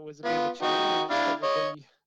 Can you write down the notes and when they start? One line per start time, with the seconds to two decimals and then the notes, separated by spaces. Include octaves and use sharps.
0.25 B3 F4
0.62 D#4 F#4 G5
1.10 D4 E4 F5
1.43 C#5 D#5